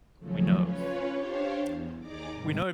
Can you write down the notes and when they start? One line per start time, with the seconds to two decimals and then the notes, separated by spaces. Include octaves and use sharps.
0.19 D#2 C#3 F3 F#3 A3
0.58 C#4 F4 B4 C#5
1.11 D4 G4 C5 C#5 F5
1.61 E2
1.98 D#2 D#4 G#4 D5 A#5 D6
2.32 G#2 C3 D#3 G3